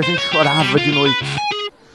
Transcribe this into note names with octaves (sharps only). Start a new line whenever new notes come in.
C5
C#5
G4
C#5
G3
F4
F4
B4
C#2
G#5
G#4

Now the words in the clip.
a gente chorava de noite.